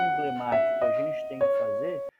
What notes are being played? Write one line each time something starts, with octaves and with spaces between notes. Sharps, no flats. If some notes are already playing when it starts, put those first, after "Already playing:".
Already playing: F#5
E5
D#5
C#5